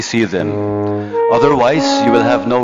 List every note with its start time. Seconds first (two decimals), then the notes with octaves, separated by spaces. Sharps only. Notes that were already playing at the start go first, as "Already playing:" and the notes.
0.40 G#2
1.13 A#4
1.76 C#4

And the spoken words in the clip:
see them. Otherwise, you will have no